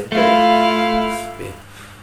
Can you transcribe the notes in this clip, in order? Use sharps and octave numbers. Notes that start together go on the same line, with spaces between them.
A3 E4 F4 F5